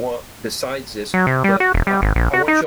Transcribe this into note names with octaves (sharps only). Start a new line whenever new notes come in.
F#3
C3
G3
F#4
E1
G3
G#1
A#1
F#4
D#4